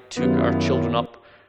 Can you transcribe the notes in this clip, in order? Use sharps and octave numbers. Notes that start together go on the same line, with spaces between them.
F#2 D#3 B3 C#4 E4 F4 G4